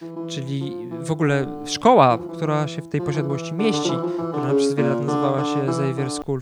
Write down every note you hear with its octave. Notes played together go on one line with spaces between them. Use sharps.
E3
E3
F3
E3
D3
E3
F3
E3
F3
E3
E3
D3
D3
F3
E3
F3
E3
D3
C#3
A#2
D3
D3
E3
D3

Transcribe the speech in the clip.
czyli w ogóle szkoła, która się w tej posiadłości mieści, która przez wiele lat nazywała się Xavier School